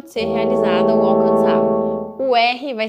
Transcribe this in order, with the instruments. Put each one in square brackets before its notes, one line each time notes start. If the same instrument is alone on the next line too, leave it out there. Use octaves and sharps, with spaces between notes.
[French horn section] E2 G#3 A3 G4 C#5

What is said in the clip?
de ser realizada ou alcançável. O R vai